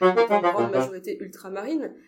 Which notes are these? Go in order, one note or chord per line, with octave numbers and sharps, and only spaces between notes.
F#3
A#3
G#3
F3
A#2
C3